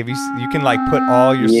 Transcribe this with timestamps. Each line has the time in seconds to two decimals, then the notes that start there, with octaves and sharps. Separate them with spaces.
0.07 C#4
0.40 C#4
0.73 C4